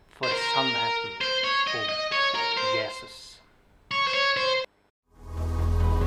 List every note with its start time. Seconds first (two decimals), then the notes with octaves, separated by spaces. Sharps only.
0.23 C5
0.32 A#4
1.21 C5
1.44 C#5
1.67 D#5
1.89 D#5
2.12 C#5
2.35 A#4
2.57 C5
3.91 C#5
4.07 C5
4.14 C#5
4.37 C5